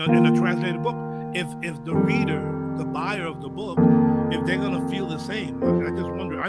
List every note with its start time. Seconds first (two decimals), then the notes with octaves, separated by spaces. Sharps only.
0.06 D#3 A#3 F4
1.91 F2 D#3 G3
3.77 F2 D#3 A#3
5.62 F2 F3 C4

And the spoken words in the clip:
a, in a translated book. If if the reader, the buyer of the book, if they're gonna feel the same, I, I just wonder. I